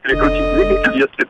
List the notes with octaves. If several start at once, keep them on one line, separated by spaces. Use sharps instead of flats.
F1 D3 D#5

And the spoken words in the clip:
перекрутить двигатель, если